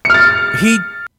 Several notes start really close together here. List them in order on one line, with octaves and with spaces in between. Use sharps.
C#7 F6 A6